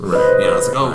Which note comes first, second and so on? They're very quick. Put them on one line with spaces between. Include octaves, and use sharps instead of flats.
B4 D#5 C5